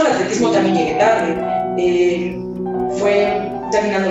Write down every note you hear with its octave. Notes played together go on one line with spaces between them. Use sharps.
C3
E3 G3
C3
F#5
E3 G3 G5
F#5
B2 G5
F#3
E5
B2 F#5
F#3
B2
F#3
B2
F#3
G5
B2 F#5
D5
G3
E5
B2 F#5
G3
G5
B2 A5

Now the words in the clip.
el atletismo también llegué tarde. Eh, fue terminando